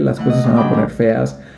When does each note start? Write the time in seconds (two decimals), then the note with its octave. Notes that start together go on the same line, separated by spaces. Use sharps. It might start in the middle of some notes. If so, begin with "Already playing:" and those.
0.18 E3 A3 F#5
0.30 D#5
0.44 C3
0.57 C#3 F#3 D4 G5 B5 D6
0.73 F3 A#3 D4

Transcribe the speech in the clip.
Las cosas van a poner feas,